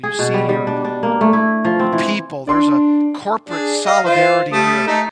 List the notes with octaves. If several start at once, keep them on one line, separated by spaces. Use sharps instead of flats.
G#4
B2
G3
G3
D4
D4
A#3
A3
E4
F3
C4
E3
D4 D5 C6 D6
D4 G#4
D#5 F5
F4 C5
G3 A3 D#6
A3 D#4